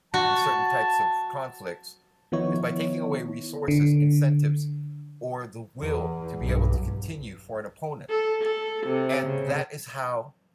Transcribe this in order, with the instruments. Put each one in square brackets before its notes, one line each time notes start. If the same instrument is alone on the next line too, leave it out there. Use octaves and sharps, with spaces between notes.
[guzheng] F#4 [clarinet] A5
[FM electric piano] D#3 F3 B3 D#4 E4 C#5
D3
[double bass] E2
B1 G2
[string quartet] A4
A4
C3
C#3